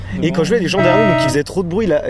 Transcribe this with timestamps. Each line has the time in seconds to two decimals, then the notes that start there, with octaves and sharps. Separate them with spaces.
0.12 F#3
0.77 C3 D4 D#4 E5